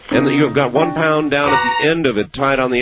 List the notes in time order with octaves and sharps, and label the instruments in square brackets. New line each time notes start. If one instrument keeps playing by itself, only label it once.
[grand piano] C#3 D#4 A#4 [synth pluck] C4
[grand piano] D4 F#4 G5
[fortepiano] F#4 B4 D6 [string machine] A#5 [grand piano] F#6 C#7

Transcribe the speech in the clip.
And you have got one pound down at the end of it, tied on the